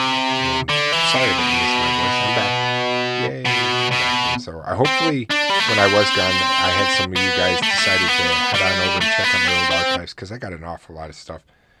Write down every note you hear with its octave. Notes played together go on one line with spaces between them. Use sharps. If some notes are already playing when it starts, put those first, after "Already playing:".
Already playing: C3
D3
E3
C3
B2
B2
B2
C4
D4
G3
A3
B3
C4
B3
A3
G3
A3
B3
G3
A3
B3
C4
C4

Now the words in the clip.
And I'm sorry that you missed my voice. I'm back. Yay, I'm back. And so I hopefully when I was gone, I had some of you guys decided to head on over and check out my old archives because I got an awful lot of stuff